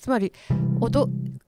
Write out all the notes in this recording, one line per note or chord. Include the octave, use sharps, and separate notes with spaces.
C3 E3 G3 G#3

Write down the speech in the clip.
つまり男